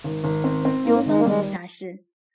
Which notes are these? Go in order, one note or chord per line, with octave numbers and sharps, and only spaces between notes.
G#1
G#1
C4
C4
G#2 A#3
G#1 G#3
A#3
G3 G#3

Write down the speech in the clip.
刘邦的回答是